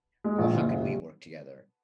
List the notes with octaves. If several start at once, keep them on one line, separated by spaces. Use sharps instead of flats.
G#3
A#1
F#1
G3